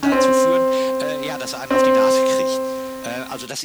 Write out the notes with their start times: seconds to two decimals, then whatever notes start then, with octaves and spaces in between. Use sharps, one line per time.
0.03 C#4
0.12 C4
1.70 C4